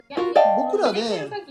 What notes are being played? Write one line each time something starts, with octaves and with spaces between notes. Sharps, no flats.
F4 F#4 A#4
D5 D#5 F5 G5 A5
B4